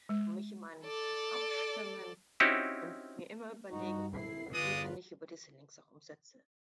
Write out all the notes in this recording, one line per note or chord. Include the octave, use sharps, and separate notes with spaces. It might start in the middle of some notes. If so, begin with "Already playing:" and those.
G#3
A4 D5
C4 C#4 D#4 E4 F#4 G4
G2 D#4 F#4
E4 C7
G1 E2 G#3 F4 B4 D5 D#6